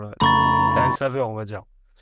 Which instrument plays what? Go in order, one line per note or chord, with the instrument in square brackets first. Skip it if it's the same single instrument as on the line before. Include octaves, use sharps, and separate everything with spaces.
[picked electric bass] F2 C#3 A3 [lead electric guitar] A#5 [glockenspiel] B5 C#6 A6